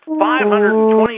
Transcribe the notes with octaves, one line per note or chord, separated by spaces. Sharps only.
D#4
G#3
A3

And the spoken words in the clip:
522